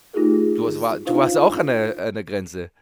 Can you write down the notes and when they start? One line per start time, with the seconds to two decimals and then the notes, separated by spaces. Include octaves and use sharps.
0.13 A3 D#4 F4 G4 G#4 A#4
1.05 D4 D#4 F4 B4 C5 F5